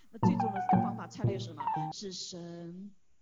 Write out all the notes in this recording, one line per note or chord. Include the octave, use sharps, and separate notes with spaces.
A#2 F#3 A5
G5
F#5
F#5
A#2 F#3 G5
A#2 G3
A#5
A5
D#3 G5